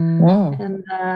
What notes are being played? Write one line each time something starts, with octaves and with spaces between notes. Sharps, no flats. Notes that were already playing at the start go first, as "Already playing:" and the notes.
Already playing: E3